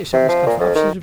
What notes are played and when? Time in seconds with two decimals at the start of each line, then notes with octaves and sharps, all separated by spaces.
0.13 C3
0.28 F3
0.46 A#2
0.60 F2
0.75 D#3